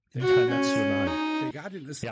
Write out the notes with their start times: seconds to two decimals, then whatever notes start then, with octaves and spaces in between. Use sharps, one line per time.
0.21 F#4
0.50 C#4
1.07 D#4